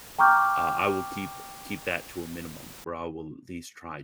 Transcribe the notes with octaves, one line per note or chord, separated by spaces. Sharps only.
G5 A#5 C#6 D6 F6 G6